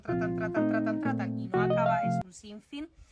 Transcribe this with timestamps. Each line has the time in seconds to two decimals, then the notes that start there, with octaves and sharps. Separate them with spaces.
0.08 C2 A#2 F3 C4 F4
0.57 A#2 A3 C4 D#4
1.05 A#2 A3 C4
1.54 C2 C3 F3 A3 F#4
1.70 D#5
1.86 F5
2.03 C3 F3 A3